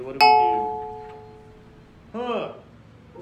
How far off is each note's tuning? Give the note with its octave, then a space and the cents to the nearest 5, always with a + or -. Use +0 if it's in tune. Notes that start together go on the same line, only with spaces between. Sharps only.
A4 -30 F#5 -30 A5 -45